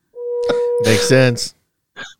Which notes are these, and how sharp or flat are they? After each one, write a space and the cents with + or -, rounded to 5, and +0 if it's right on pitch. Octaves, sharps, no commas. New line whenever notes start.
B4 -40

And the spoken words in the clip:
Makes sense.